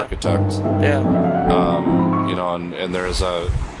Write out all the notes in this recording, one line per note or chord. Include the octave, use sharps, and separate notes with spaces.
G1 G2 D#3 G#3
G1 G2 D#3 G#3 E5
F2 C#3 F#3 A3 D4 D#5
E5
F5
F#5
F2 C#3 F#3 A3 D4 G5
A#5
G#2 F3 G#3 C4 E4
B5
C#6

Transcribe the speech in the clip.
architect. yeah, Um, you know, and, and there's a